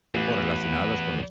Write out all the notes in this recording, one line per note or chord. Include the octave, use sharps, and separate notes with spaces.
A1 E2 B4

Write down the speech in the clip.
o relacionados con los